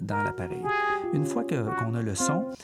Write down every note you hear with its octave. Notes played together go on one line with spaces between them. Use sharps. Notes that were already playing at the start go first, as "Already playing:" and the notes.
A#4
F#4
F#4
F#4
G4 G#4
G4
F4
C#4
F#4
C4 F4